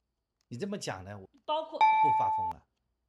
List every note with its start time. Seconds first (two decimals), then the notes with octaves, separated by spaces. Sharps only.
1.81 A5